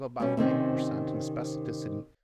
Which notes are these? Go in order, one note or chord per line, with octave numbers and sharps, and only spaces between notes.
B2 G3 B3 C#4
C3 D#3 C4 C#4